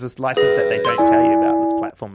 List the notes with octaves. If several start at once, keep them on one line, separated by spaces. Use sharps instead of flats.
G#4 B4 A#6
C6 E6
E4 D5 G#5